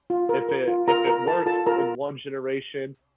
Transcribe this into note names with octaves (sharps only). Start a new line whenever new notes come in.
F4
A#4
A#4
F4
F4 A#4 A#5
A#4 A#5
A4 A#4 A5
F4 A4 A5
F4 A#4 A#5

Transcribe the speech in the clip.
if it if it works in one generation,